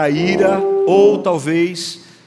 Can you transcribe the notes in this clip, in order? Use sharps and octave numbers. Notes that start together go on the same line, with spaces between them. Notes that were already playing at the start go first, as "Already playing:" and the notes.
D2 F4
G4
D#3 F3 F#3 G#3 C4 D4